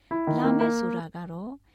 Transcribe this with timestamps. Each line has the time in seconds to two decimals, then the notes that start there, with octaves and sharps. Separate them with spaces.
0.11 E4
0.27 D#3
0.44 A#3
0.61 A#3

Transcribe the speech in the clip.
လာမဲ့ဆိုတာကတော့